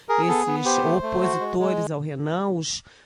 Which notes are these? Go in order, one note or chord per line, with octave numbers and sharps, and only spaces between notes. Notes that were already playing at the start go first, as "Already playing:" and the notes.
G#4 A#4
B3 A4
B3
G4 C5
A3
A3
F#4
G#3
G#3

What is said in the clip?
esses opositores ao Renan, os,